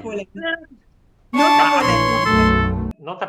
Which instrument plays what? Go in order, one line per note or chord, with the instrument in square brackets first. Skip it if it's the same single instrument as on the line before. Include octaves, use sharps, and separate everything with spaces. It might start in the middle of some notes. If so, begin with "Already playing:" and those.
[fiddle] D4 A5 [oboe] C#6
[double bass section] A#1 E3 [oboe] C#5 [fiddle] C6
[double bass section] B1 F#2 A3 [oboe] A4